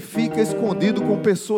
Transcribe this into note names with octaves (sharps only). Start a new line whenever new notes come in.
D#3
D#3
G3
G3
B3
D#3